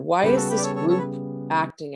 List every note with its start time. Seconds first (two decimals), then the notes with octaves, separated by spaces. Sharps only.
0.23 C#3 G3 B3 G4 B4
0.36 F#4 A4
0.49 G4 B4
0.57 D5
0.63 A4 C#5
0.75 A4 C#5
0.89 A4 C#5
0.98 B4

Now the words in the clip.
Why is this group acting